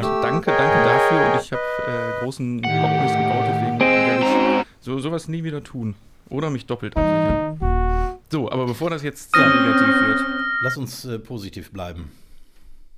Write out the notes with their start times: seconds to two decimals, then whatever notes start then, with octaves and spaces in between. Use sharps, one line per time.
0.02 A3 G4 E6
0.47 G#4 A#4 C#5 D#5 G5 G#5
1.53 B4 D#5
2.65 A2 D#3 G4 F#5
3.81 C4 G#4 C5 D#5 E6
4.22 G#2 C#4 D#4 F#4 A#5
6.96 E3 G3 D#4
7.30 D#3
7.62 D#1 F#4
9.34 C4 C#4 D#6 F6 A#6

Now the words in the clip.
und danke, danke dafür. Und ich habe äh, großen Bockmist gebaut, deswegen werde ich so sowas nie wieder tun. Oder mich doppelt absichern. So, aber bevor das jetzt zu Ja. negativ wird. Lass uns äh, positiv bleiben.